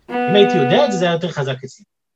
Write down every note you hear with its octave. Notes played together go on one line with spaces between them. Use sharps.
B3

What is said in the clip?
אם הייתי יודע את זה, זה היה יותר חזק אצלי.